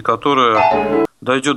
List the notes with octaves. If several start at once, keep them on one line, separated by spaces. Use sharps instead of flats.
E5 F#5 G#5 A5 D#7
D2 G#3 G#4 C#5
D3 E4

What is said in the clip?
которая дойдет